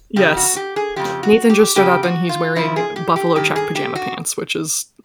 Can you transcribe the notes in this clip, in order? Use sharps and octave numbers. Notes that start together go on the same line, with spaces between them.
F2 C#3 G4
F#4
G4
G#4
F2 C#3 F3 G4
F#4
G4
F2 C#3 G4
F#4
F4
F2 C#3 F3 E4
G#4
G4
G4
G2 D#3 G4
G#4
G4
F#4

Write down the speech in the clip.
Yes. Nathan just stood up and he's wearing buffalo check pajama pants, which is